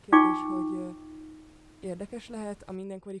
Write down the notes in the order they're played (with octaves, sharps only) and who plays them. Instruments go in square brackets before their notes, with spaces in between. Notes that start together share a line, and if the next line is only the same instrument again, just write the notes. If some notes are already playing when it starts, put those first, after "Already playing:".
[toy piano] D#4 F4 G5 C#6 D6